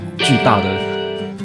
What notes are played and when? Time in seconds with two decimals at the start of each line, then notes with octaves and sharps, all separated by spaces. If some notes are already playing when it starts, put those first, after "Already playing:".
0.20 G4 A4 A#4 D5 E5 F#5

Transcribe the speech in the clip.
巨大的